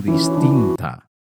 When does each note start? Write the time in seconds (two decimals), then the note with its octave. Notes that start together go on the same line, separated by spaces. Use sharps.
0.07 E3 C#4
0.30 F#4
0.34 E3 D4
0.53 F#4